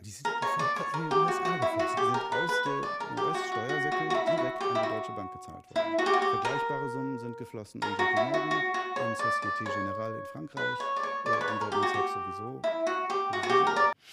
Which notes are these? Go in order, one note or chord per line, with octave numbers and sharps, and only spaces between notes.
A#4
C#5
D5
C#5
A#4
G4
F#4
F#4
E4
F#4
G4
A#4
B4
B4
C#5
D5
A#4
G4
F#4
F#4
F#4
F#4
F#4
E4
E4
F#4
G4
E4
F#4
E4
F#4
G4
F#4
G4
A#4
A#4
F#4
E4
F#4
F#4
F#4
C#5
D5
D5
C#5
B4
C#5
D5
C#5
D5
C#5
B4
C#5
A#4
G4
F#4
G4
E4
F#4
G4
F#4
F#4
G4
A#4
D5